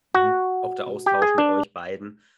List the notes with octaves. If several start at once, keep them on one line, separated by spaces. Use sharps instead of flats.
F#4
G4
G#4
D4